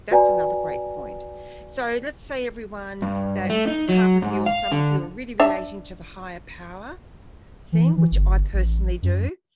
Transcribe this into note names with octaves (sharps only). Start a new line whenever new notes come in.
F#4 B4 D5 G5 G#5 A#5
G2
A3
D#4
F#3
G#2
F5
D3
D4 E5
E3
E3
G1
A1
F#2